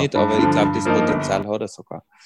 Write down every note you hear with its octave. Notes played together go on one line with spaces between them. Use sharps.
G2
D3 F3
G2
F3 A#3 D#4
G1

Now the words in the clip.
nicht, aber ich glaube, das Potenzial hat er sogar.